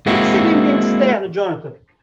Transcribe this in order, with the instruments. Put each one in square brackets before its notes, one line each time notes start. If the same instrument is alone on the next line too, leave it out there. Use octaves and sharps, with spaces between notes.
[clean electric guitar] G#3 A#3 C4 E4 F#4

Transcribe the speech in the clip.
O que, que seria ambiente externo, Jonathan?